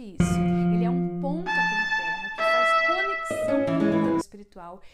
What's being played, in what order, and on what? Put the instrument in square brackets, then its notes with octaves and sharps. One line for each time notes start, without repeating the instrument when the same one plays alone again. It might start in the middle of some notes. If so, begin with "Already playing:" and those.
[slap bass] F3
[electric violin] A5
E5
[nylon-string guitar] D#5
C#4
E3
G#3
E3
C4